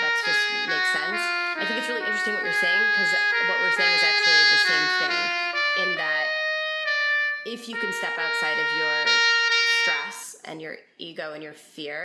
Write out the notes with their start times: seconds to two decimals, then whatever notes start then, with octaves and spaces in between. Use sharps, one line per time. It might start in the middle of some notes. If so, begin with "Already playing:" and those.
Already playing: A#4
0.23 G#4
0.68 F#4
1.12 F4
1.56 D#4
2.00 F#4
2.44 G#4
3.32 A#4
3.77 G#4
4.20 G#4
4.65 F#4
5.09 F4
5.53 D5
5.97 D#5
6.85 D5
7.73 A#4
8.17 A#4
9.06 A#4
9.50 A#4